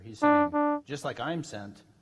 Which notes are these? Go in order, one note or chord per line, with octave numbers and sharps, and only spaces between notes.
D4
D4